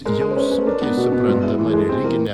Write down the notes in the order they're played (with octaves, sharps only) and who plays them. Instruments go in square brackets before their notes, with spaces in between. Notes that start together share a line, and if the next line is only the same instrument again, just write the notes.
[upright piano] G#3 [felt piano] A#4
[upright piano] G#3
[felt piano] C5
[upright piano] C#4 [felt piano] B4
[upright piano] G#3 [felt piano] G#4
[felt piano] A4
[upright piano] D4 [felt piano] A#4
[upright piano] B3 [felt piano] A#4
[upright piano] B2 [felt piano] F#4
[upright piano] B3
[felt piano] F#4
[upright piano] G2 [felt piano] F4
[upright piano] G#3 [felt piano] E4
[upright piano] E3 [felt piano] F4
[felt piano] G#4
[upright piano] G#3 [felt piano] A4
[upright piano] C4 [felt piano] G4
[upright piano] E3 [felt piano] A#4